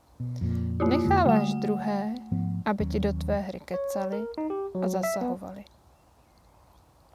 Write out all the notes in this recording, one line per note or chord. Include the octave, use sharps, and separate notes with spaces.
B2
F2 A#2
A#3 E4 F4
F2 D3 G#3
D3 G3 A3 F#5
G#2 F3 B3
D#2 F#3 C#4
C#5
A#4
D#4
G4
F#3
E5
B3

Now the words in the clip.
Necháváš druhé, aby ti do tvé hry kecali a zasahovali.